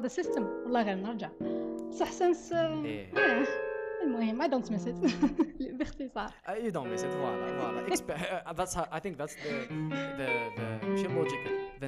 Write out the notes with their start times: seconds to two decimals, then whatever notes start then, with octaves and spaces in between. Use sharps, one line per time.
0.24 C4 E4 G#4 A#4 B4 C#5
1.41 A#3 E4 F#4 D5
2.53 C#3 A3
3.16 G#4 A4 C5 C#5
4.61 F3
6.84 F#3 B3
9.50 A#3
9.70 D#3
9.91 C#4
10.28 A#4
10.57 A2
10.82 G3
11.09 C3
11.26 B4
11.46 G4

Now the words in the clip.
the system والله غير نرجع بصح سنس إيه. آه المهم I don't miss it باختصار you don't miss it voilà voilà that's how, I think that's the the the ماشي logical the